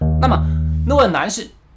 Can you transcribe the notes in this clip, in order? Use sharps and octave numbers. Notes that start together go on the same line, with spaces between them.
D#2